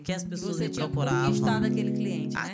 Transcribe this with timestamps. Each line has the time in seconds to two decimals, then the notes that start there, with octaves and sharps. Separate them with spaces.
0.08 F3
0.25 G#3
0.42 F#4
0.59 C#4
0.77 C#3
0.94 C#3
1.11 F4
1.28 G#3
1.45 G#3
1.62 B3